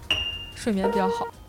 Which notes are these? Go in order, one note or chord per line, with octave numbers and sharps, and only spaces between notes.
F7
A#4